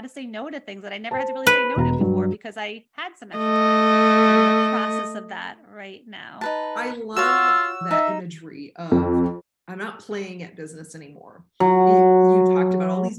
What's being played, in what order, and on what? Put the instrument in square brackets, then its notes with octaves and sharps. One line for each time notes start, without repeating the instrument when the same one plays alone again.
[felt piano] C5 A5
[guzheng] B4
[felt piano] E1 B2 A#5
G2 F#3
[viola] A3 D#5
[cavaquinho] D#4 B4 A5
[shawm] F4 [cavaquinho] F#4 C#5 F#5 [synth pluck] E6
[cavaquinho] D#4 [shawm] E5
[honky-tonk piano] F2
[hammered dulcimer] F#3